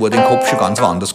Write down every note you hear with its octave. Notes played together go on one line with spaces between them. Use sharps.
B3
B2 C4
A3
B2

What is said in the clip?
wo er den Kopf schon ganz woanders